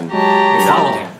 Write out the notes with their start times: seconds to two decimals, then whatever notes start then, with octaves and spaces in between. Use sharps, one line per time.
0.12 F#3 G#3 F#4 G4 C#5 A5 A#5